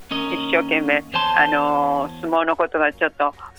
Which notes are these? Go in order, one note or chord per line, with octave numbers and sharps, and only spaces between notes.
D#2 C#4 A#4 D#5
E2 C5 C#5 G#5 A5 C6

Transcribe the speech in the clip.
ー一生懸命、あのー相撲のことがちょっと